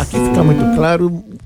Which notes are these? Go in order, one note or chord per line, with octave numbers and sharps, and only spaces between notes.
B2
E3
D3
A#3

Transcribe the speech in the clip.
Aqui fica muito claro, o,